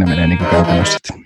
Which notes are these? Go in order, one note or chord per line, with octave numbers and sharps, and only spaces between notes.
A#3
G2 C3 D#3
E3 G#4
E3 D#4
D#3 G3